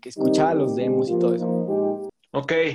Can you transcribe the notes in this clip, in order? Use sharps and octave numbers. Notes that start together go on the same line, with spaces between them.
D#3 G3 C4 D#4 G4
D#3 G3 C4 G4
D3 G#3 C4 G4
F3 A#3 F4
F3 A#3 D#4
A#2 G#3 D#4 G4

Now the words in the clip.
que escuchaba los demos y todo eso. Ok.